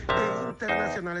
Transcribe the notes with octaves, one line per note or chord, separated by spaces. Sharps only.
A#1 C3 F3 E5 A5 A#5
E2 D#4 C5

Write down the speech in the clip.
e internacionales.